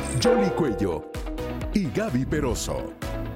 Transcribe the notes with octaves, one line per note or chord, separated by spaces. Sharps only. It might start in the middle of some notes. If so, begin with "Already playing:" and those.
F4 G4 A#4 B4